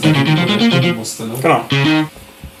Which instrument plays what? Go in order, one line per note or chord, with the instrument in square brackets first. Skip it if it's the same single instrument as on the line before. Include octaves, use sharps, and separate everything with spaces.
[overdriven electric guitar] D#3
C#3
D#3
F3
G#3
A#3
F3
F3
C#3
D#3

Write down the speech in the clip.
Tag in die Uni, Uni musste. Ne? Genau.